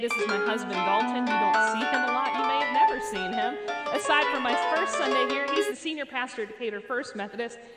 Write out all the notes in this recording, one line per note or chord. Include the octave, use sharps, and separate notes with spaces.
D6
C#4 G#4
F6
B3
D4 F4 A4
B3
D4 F#4
A3 F#6
F6
D4 F#4 F6
F#6
D4 D6
C#6
F4 A4
D6
D4 B5
A5
G#4 A5
C#4 F#5
F#5
G#4
D4 F5
D5
G#4
C#5
C#4 B4
C#5
F4 A4 D5
B4
A3 C#5
D5
F4
G#4
C#5
C#4
C#5
G#4